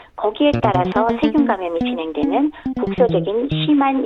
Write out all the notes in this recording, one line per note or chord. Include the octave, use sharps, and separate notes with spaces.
A#2
B2
C3
F#3
B3
A#3
A3
A#3
B3
C#4
C4
B3
G3
F#3
E3
D#3